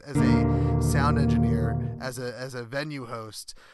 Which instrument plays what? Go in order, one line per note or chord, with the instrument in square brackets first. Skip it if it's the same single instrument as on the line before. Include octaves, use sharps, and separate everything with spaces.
[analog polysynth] D#2 A#3 [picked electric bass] A#2 D3